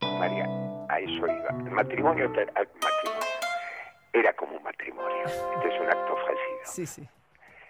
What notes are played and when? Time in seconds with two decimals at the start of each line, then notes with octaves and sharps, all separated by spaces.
0.02 C2 D3 B4 E5 G#5
1.06 E2
1.28 E5
1.49 B2
1.79 C3
1.97 B1
2.26 A4
2.82 D#5
3.06 A3
3.21 C5
3.42 F5
4.97 G3 C4 F4 C5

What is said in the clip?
María, a eso iba. El matrimonio, el matrimonio, era como un matrimonio. Este es un acto fallido. Sí, sí.